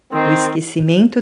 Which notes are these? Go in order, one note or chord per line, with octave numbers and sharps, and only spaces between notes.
D#3 C4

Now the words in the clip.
o esquecimento